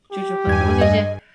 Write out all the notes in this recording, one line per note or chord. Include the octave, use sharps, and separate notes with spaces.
G4
E2 G2 G#5 G#6
D#5